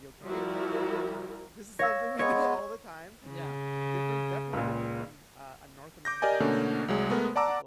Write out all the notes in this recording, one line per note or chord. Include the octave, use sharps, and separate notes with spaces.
F3 G3 E4 F#4 A#4
C#5 F5 E6 A#6
G#3 B3 C#5
C#3
C#2 A#2
D6 G6 A#6
G4 A#4 D5 D#5 G#5
B2 D3 A3 A#3 C#4
C2 F#3 G#3
G#3 A3 B3 A#4
D5 F#5 A5 A#5 D6 E6